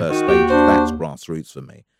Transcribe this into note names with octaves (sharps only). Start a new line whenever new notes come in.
D#3 F#4
D#2 G4
D4 C5